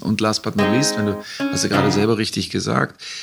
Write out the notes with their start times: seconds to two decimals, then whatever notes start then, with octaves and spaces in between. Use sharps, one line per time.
0.58 G#3 C4 D#4
1.40 C#4
1.72 G#2 C#3 F3 F#3 D4